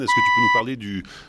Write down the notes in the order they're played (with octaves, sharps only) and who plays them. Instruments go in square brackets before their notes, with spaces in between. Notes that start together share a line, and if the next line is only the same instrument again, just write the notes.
[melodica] B5